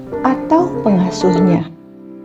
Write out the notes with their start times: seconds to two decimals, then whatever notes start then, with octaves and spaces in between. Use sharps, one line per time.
0.12 D4 A#4
0.27 F3
0.43 F3
0.59 C#3
0.74 C#3 A#4
0.89 A3
1.05 A3
1.21 D4 A#4
1.36 A4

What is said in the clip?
atau pengasuhnya.